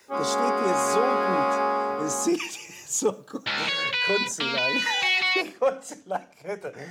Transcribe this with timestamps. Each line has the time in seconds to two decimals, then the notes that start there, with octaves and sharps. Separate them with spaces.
0.11 G#3 A#3 C#4 F#4 G#4
3.47 C#2
3.68 C#5
3.94 B4
4.41 A#3
4.58 B4
5.03 F#4
5.22 F#4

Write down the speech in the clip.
Das steht dir so gut. Das sieht dir so gut. Kunzilein. Die Kunzilein-Kette.